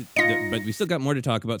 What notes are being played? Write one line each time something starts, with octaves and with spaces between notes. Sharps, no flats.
D#4 F4 A#6 C#7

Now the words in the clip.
the, but we still got more to talk about.